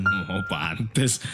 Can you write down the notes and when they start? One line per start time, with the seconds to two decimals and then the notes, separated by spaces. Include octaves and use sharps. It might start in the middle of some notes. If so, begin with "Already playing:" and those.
0.06 F6